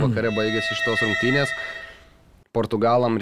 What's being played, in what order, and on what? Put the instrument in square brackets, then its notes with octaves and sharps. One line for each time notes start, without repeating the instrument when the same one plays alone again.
[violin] E5 A#6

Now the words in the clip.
vakare baigėsi šitos rungtynės. Portugalam